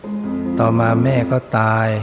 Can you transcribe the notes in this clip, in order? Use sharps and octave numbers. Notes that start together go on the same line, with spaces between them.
G#3
F2
F3
F3
F2
F2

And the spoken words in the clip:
ต่อมาแม่ก็ตาย